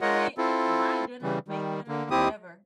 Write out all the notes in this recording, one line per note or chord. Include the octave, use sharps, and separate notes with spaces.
G#3 F4 A#4 C#5 D#5 F#5
C4 E4 F4 A4
C#3 E3 G3
D#3 G3
D3 A#3
D#2 C4 E4 G4 D#6